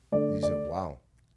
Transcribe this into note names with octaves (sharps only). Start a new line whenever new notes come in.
D3 A3 D5
D5